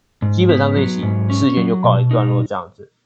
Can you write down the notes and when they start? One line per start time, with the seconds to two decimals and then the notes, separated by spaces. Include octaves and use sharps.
0.22 G#2
0.49 B3
0.76 F#3
1.03 G#2
1.30 C#4
1.57 F#3
1.84 B2
2.11 D#4